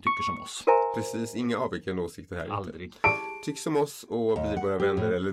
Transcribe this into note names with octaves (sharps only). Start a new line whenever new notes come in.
C#6
F#4 A#4 C5 E5 G#5 A#5
G4 G#4 A5 D7
D#2
F#5
G4
A2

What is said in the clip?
tycker som oss. Precis, inga avvikande åsikter här. inte. Aldrig. tyck som oss och bli våra vänner eller